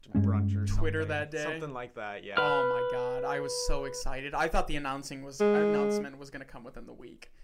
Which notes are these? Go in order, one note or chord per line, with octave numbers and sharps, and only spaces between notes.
G2 G#3 C#4
B4 F6
G#3